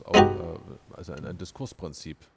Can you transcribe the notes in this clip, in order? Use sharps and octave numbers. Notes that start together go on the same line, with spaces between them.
G#3 B3 D#4 F#4 G4